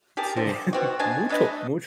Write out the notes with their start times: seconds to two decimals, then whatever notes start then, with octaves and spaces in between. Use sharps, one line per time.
0.17 G4 G#4 A#4 A5
0.37 D3 F3 D4 C5
0.73 B2 C4 F#4
0.99 D4 D#5 G#5 A5
1.29 A3 D4 B4 D#5